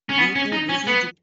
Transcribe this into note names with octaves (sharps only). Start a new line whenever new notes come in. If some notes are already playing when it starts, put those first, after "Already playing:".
C#4
B3
C#4
D#4
C#4
B3